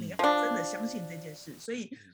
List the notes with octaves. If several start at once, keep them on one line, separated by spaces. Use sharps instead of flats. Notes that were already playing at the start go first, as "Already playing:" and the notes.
F3 D4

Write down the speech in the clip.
你要真的相信这件事，所以